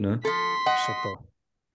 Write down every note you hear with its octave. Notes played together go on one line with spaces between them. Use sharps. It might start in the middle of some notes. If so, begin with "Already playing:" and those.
F3 A4 C6 B6
D#5 F#5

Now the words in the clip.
Ne? Še to.